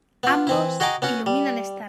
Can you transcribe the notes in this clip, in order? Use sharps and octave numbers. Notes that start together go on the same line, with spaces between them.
B3 F4
E3 C4 E4
F#4 G#4 D#5 G5 A#5 D6
B3 C#4 F#4
G3